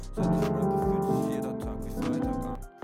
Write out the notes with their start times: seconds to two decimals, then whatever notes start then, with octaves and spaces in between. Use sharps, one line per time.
0.17 D#2 D3 F3 A3
0.39 G#3
0.62 G3
0.85 G3
1.07 C2 C3 D#3 A3
1.97 A1 G#2 D#3 B3
2.19 C4